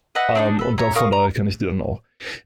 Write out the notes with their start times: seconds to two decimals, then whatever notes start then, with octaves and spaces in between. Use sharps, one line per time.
0.15 B4 D#5 E5 F#5
0.35 C4 D4 D#4
0.59 A4 B4
0.78 C#5 E5 A#5
0.95 A#4 F5 C#6 D#6
1.12 A#5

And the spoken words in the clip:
Ähm, und da, von daher kenne ich die dann auch.